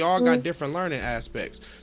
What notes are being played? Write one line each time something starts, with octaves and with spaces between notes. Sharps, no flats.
B3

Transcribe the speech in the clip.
all got different learning aspects.